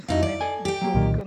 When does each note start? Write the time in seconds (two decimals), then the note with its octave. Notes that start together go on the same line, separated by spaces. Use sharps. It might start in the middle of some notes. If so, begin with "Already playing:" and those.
0.08 F2 D#4 E4 F#4 F5
0.23 D5
0.41 A4 G#5
0.65 G4 G5
0.81 F#3 A#3
0.94 C2 A#2 D#3